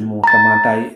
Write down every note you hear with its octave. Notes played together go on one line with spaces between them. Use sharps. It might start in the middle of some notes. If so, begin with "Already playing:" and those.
A#5 A6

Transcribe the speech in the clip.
muuttamaan tai,